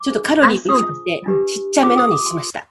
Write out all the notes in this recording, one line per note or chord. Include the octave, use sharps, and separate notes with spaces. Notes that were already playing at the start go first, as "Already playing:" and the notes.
Already playing: D6
D4 G#4 C5
D4 F4 G#4 C5 D#6
D4 G4 B4
F4 G#4 B4 D6
D#6
D6
C6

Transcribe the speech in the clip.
ちょっとカロリー低くてうん、ちっちゃめのにしました。